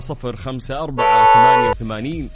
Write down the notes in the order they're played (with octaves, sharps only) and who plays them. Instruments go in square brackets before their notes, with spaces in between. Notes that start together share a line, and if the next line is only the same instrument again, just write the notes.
[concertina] A4 C#5 [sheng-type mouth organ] B4